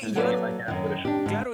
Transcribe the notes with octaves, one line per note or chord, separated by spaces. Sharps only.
F#3 A#3 A4 B4 C#5 D5
F#2 D#3
D4 G4
G#2 D3